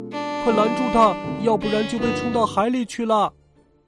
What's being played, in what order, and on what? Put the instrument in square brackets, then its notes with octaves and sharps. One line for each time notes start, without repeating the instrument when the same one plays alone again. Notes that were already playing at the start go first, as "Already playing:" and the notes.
Already playing: [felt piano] B2 G#3 C#4 F4 A4
[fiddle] D4
[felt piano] E3 G3 B3 D#4
D2 C3 D#3
[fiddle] C#4
[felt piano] G2 D3 F3 A#3 D#4 [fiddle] B3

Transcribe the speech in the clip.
快拦住他，要不然就被冲到海里去了。